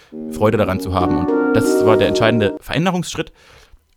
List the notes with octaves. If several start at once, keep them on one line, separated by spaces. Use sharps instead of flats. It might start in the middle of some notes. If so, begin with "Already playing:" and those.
D#2
F#2
D4 F#4
F2 A#4
D#4 F#4
E1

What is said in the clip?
Freude daran zu haben. Und das war der entscheidende Veränderungsschritt.